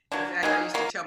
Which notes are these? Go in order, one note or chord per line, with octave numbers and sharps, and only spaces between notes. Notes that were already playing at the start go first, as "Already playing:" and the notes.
F#3 A#3 D4
F#3 A#3 D#4 G#4
F#3 A#3